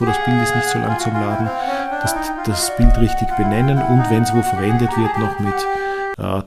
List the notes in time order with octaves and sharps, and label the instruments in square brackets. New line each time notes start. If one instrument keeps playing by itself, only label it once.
[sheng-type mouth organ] G4
[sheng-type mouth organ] G#4 [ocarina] F#5
[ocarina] F5
F5
F#5
F#5
G5
[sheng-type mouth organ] F4 [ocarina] G#5
[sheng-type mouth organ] F#4
[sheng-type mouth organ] F4 [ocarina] G#5
[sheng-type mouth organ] E4 [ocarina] G5
[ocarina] F#5
[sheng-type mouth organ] C4 [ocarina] F5
[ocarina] F#5
[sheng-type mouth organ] C#4
[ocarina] G5
[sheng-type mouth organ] D4
E4
D#4
F4
[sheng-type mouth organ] F4 [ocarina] D#5
[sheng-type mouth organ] F#4
[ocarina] D5
[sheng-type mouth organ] F#4 [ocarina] D#5
[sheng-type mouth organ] F#4 [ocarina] F#5
[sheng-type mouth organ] F4 [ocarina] F#5
[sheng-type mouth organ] E4
[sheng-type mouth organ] F4 [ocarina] G5
[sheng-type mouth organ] E4 [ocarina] F#5
[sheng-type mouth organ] D#4
F#4
F#4
G4
G#4
F#4
[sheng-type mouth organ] G4 [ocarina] A#5
[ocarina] A5
[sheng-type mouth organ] G#4
[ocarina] G#5
[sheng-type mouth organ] G4 [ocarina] G5
[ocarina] G5
[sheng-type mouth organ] G4
[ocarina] F#5
G5